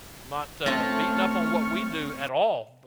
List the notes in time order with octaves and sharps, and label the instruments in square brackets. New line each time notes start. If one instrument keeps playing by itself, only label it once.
[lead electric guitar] A3 [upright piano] C4 C#4 A#6 [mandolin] F4 A5 [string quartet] C#6 F6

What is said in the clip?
I'm not uh, beating up on what we do at all.